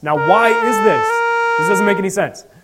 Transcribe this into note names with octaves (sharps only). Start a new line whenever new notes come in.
A#4
A4
A#4